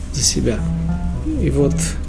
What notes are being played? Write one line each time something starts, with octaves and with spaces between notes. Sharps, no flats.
F#2
E3
F3
B2
C#2
E3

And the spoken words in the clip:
за себя. И вот